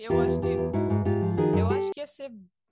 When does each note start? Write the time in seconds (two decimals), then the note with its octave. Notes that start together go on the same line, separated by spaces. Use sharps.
0.10 E2 F4 G4
0.26 E2
0.42 E2 F4 G4
0.58 E2
0.73 G#2 E4 F#4
0.90 G#2
1.05 G#2 F4 G4
1.22 F3
1.37 D#3 F#4 G#4
1.53 F#2
1.70 G4 A4